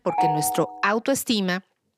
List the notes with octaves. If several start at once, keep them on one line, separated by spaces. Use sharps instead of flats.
G#5
D#4 G#4 B4 F#5 A#5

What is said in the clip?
porque nuestro autoestima